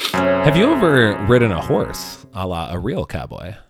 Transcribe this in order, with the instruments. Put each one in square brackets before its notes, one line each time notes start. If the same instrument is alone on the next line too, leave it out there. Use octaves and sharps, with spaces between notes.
[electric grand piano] F#2 [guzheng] C3 A3 C#4